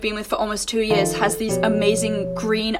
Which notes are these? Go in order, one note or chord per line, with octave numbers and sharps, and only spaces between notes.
D#3 F3 A4
B2 F3 G3 C#5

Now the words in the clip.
been with for almost two years, has these amazing green